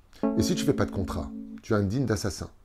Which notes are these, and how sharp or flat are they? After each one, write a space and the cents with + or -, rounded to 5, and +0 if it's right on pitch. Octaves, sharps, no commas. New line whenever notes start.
A3 +0 C#4 -25